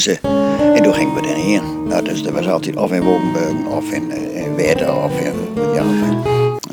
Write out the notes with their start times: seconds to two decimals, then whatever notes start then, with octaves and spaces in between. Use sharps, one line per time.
0.24 G#3 C#4
0.48 D#3
0.59 D4
0.71 D#3
0.94 D#3 D#4
1.17 D#3
1.40 D#3
1.63 D#2
1.86 A3
2.10 D3
2.33 F3
2.56 D3
2.79 A3
3.01 F#3 D#4
3.25 A2
3.49 A2
3.72 A2
3.95 A2
4.18 A3
4.40 D3 D4
4.63 F#2 B3
4.76 C4
4.88 D3
5.10 F3 B3
5.34 F#2 A3
5.56 D3 A#3
5.80 G#3 D#4
6.02 B2 E4
6.26 B2 G#4